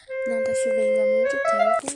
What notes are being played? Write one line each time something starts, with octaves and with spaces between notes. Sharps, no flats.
C5
C#5
E5
F5
E5